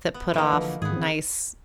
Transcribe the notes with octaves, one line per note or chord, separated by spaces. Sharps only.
B3
E3 A3 A#3 B4 D#5
D3 F3
G#2 D#3 B3 G#4
D3 C4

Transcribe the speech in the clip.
that put off nice